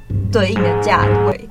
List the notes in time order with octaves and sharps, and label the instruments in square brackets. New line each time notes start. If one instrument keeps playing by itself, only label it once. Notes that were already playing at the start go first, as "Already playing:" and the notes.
[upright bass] G2
G#2
G2
G#2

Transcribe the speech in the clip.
对应的价位。